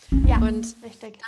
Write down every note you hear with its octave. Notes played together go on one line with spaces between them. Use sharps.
C#4
D#4
A#3